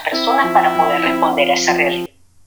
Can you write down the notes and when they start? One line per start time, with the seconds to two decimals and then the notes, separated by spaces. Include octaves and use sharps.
0.12 C4 E4
0.43 F3
0.75 F3
1.06 C4
1.37 F4
1.68 F3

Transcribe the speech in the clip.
personas para poder responder a esa realidad.